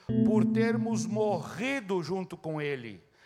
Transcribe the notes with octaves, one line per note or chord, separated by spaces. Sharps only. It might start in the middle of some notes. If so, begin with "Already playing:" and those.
B2 A3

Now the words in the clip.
por termos morrido junto com Ele